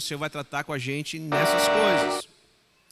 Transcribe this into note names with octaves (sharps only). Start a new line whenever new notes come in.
D4 F#4 A#4 D5 E5 G5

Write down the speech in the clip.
Senhor vai tratar com a gente nessas coisas.